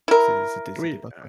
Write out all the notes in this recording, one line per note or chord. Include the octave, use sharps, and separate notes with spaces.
E4 A#4